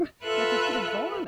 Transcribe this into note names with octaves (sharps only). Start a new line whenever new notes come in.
F4 A4 B4 E5 F#6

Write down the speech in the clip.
Jag tyckte det var en